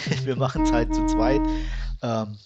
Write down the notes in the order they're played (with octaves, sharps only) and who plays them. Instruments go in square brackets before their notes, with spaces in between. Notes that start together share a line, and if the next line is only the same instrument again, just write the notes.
[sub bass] C3
C3
[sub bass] E1 [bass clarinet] D#4
[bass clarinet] D#4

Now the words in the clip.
wir machen es halt zu zweit. Ähm,